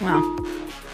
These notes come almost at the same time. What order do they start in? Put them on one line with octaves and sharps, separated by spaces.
D#4 F4 A4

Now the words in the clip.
Wow.